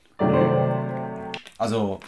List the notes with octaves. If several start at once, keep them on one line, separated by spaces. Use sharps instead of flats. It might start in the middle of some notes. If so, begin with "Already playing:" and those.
C3 D#3 F#3 A3 D5
C5
D5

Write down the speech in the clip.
Hm. Also.